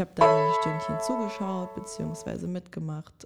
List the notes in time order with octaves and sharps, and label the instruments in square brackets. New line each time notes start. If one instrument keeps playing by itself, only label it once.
[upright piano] A4 C#5 E5 B5